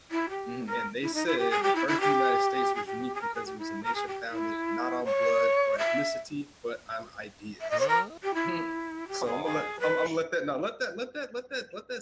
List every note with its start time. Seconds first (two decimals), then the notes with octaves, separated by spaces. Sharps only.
0.11 E4
0.29 G4
0.65 A#4
1.02 E4
1.14 D#4
1.26 E4
1.38 G4
1.50 G#4
1.62 G4
1.75 E4
1.87 E4
2.00 G4
2.75 G#4
2.85 G4
3.14 G#4
3.21 A#4
3.34 G#4
3.45 G4
3.58 E4
3.83 A#4
3.94 G#4
4.07 G4
4.31 E4
5.04 C#5
5.78 E5
7.60 E5
7.70 D#5
7.79 C#5
7.88 A#4
8.22 G4
8.34 E4
9.07 G4
9.25 G#4
9.43 G#4
9.79 B4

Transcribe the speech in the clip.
Mhm. And they said the birth of the United States was unique because it was a nation founded not on blood or ethnicity, but on ideas. So Come I'm gonna on. let I'm, I'm gonna let that now let that let that let that let that